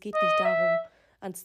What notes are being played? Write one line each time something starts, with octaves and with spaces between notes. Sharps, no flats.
D#5
E5